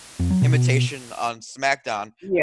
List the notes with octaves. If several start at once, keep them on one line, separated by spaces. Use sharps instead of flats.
F2
F#3
B2
B2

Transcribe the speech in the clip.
imitation on SmackDown, Yeah.